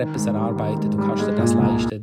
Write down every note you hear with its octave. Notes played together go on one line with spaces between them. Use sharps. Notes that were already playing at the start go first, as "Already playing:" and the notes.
Already playing: D#3
G#2
G3
D#3
G#2
G3
G#3
A#2
C2